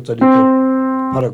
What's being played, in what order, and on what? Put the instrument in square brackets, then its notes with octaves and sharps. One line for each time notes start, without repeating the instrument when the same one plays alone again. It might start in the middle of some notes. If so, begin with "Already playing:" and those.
[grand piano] C4